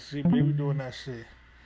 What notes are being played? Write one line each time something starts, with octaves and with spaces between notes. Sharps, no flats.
F3
B3
D3